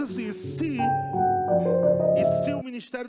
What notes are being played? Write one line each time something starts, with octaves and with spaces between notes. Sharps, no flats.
F#3
C#3
C#3 G5
F#3 F#5
F3 D5
C5
C#3 D5
D#5
C#3 E5